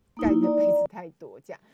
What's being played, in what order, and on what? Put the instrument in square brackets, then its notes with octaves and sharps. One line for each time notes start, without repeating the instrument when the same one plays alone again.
[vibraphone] A#3 D#4 E4
D5 A#5